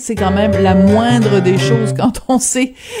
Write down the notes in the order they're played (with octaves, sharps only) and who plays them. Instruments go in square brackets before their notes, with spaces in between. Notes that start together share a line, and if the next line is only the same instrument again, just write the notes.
[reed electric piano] F2 [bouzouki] C#3 G3 C#4
[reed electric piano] G2 [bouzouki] C#3 G3 C#4
[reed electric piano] F2
[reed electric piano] G2 [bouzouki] A#2 G#3 C4
[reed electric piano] C3
[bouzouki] A#2 G#3 C4
[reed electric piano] C3 [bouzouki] G3 C#4 F4
[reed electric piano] C#3
C3